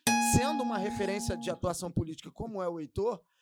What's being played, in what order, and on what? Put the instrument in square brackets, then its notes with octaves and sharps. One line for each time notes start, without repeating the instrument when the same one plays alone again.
[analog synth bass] A#3 [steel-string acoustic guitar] G#5